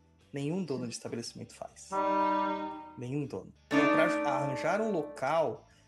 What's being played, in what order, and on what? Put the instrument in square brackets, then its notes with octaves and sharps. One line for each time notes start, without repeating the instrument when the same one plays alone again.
[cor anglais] G3 [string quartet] D#4
[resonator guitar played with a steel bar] A3 D4 D#4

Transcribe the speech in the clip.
Nenhum dono de estabelecimento faz. Nenhum dono. Então, para arranjar um local